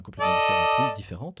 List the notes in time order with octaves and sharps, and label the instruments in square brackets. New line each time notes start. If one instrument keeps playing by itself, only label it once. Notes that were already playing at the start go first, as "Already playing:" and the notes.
[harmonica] A4 D5 D#5